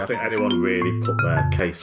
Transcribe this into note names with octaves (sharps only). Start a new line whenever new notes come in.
A#5
B3
F4
A2
E6
C#3
F2